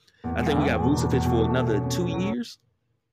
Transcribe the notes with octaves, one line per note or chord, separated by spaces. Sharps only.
E2
G#3
E2
E2
B2
E2
E2
B2
A3
B2
C#4
C#4
C#4
F#3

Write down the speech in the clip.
I think we got Oh. Vucevic for another two years.